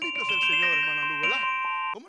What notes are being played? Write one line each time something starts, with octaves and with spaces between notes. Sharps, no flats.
C6 D7 F7
D7 F7
C6
E7 G7
G6 D7 F7
C7 E7
G6 A#6 D7
D7 F7
G6
C6
C6 D7 F7
C6
A5